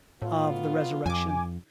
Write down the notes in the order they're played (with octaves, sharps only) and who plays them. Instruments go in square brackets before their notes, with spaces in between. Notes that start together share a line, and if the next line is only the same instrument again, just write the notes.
[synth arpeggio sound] A2 [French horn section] F#3 B3 F4
[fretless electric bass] F2 [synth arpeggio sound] G#5 D6